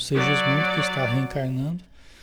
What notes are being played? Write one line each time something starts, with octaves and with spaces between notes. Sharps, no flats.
F#3 D5